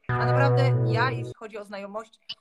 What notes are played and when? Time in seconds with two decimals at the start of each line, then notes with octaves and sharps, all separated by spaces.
0.09 B2
0.74 A2
0.91 B2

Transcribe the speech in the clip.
A naprawdę ja, jeśli chodzi o znajomość,